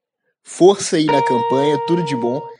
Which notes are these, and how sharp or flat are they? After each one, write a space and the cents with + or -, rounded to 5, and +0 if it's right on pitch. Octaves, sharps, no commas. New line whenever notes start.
A#4 +0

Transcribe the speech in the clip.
Força aí na campanha, tudo de bom.